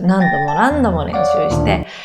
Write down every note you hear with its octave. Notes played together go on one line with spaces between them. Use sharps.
G5 A6 A#6
A5
E2
C#5 D5 F5 F#5 D6
D2 A#2 D#3 D4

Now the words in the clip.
何度も何度も練習して、